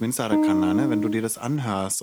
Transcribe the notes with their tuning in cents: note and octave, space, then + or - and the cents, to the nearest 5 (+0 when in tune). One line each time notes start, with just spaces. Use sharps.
D#4 -15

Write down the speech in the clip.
Minsterkanna, ne, wenn du dir das anhörst